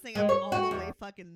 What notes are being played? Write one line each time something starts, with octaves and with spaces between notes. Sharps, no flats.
G#3
C#5
F#4
E2